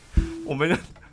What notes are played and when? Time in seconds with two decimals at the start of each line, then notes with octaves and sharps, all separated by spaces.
0.17 E4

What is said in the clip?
我们。